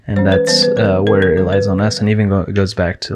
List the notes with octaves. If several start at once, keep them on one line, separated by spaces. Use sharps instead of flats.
E3 G#3 C#4 C5
B4
E3 G3 B3 C5
B4
C#3 E3 A3 C4 A#4
D3 F3 A3 C4 A#4
A#4
D3 G3 C4 A#4
B4